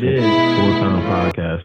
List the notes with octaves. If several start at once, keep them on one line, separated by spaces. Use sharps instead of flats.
B2 G#3 B3 E4
G2 E3 A3 C#4 F4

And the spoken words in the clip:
good. full time podcast.